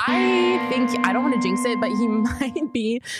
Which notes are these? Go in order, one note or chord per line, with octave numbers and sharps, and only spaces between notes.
A#3 B3 D4 C6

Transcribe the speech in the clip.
I think I don't want to jinx it, but he might be